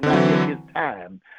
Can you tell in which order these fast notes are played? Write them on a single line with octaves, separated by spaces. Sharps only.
D3 C4 E4 F#3 E3